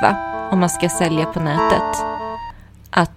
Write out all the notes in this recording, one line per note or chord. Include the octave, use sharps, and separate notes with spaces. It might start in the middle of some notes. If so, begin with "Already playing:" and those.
Already playing: G5
E4
A3
E4
E4
A3
E4
E4
A3 A#5
D4
A3
A3